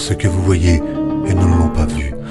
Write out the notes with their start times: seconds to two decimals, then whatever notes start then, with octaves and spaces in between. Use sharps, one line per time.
0.24 D4
0.39 D3
0.52 D3
0.67 D4
0.80 D#4
0.95 D#4
1.10 D#4
1.24 G3
1.37 A#2
1.52 A#2
1.66 A#2
1.79 A#2